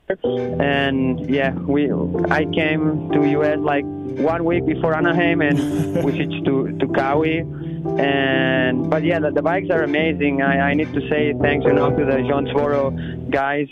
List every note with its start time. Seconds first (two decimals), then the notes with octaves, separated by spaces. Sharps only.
0.24 B2 G4 B4
0.48 E2
0.73 B2
0.96 E2
1.19 D3
1.43 F2
1.67 D3
1.90 F2
2.14 E3 F4 A4
2.38 G2
2.62 E3
2.86 G2
3.09 D3 E4 G4
3.34 G2
3.58 D3
3.81 G2
4.05 C3
4.29 C2
4.52 C2
4.75 E3
4.99 D3 D4 F4
5.23 G2
5.47 D3
5.71 G2
5.95 E3
6.18 G2
6.42 E3
6.66 G2
6.89 C3 E4 G4
7.13 D2
7.37 D2
7.61 E3
7.84 E3 E4 G4
8.08 G2
8.32 E3
8.56 G2
8.79 E3
9.04 G2
9.27 E3
9.51 G2
9.74 D3 F4 A4
9.98 F2
10.22 D3
10.46 F2
10.69 B2
10.93 C2
11.17 B2
11.40 C2
11.64 B2 G4 B4
11.88 C2
12.12 B2
12.36 C2
12.60 B2
12.83 E2
13.06 B2